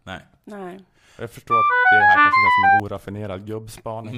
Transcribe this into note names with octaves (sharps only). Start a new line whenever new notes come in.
D6
B4
F#5
G#5
D4
C6
B5
G5